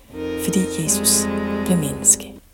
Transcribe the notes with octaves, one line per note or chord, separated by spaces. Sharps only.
F2 D#4 A#4
F2 G3 G#3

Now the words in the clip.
fordi Jesus blev menneske.